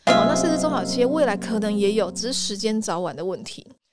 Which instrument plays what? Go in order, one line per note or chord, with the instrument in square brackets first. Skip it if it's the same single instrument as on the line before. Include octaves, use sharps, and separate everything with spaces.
[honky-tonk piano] C2 A#3 C4 [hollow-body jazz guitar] F#2 [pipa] G#3 F4 E5 [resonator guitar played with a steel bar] F5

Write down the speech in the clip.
好，那甚至中小企业未来可能也有，只是时间早晚的问题。